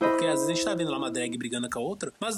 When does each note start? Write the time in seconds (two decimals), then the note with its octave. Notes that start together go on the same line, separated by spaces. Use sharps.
0.01 E4 C5 D#5 B5